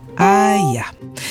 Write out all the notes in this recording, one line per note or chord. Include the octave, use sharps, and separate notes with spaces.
G4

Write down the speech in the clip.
Ah ja.